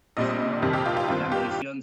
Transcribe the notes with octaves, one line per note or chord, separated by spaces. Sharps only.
A#1 A#2 G3 C4 D#5
F2 C3 D#3 G3 C4
G4
F4
F4
G2 D#3 C4 F4
G4